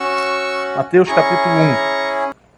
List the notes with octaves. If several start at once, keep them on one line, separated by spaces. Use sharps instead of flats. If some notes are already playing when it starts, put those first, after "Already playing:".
Already playing: C#4 F#4 C#6 E6
C#4 E4 G#4 A#5 C#6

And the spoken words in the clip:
Mateus capítulo 1,